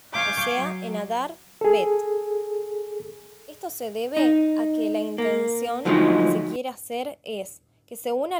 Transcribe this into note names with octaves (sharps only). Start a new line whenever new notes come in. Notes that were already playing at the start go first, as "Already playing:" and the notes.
F5 G#5 C#6 D6 G6
F#3
G#4 A4
D#4
A#3
D3 F3 F#3 G#3 A3 D#4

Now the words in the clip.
o sea, en Adar Bet. Esto se debe a que la intención que se quiere hacer es que se una